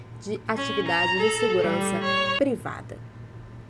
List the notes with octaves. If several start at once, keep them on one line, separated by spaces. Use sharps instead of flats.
C#4
A#5
A4
G3
C#5